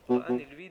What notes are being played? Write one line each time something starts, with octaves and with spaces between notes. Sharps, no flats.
B2
B2